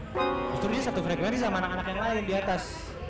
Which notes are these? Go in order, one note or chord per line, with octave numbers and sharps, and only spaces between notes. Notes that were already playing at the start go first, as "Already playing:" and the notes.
B3 C#4 F#4 G4 C5 G#5 A#5 D#6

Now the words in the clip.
justru dia satu frekuensi sama anak-anak yang lain di atas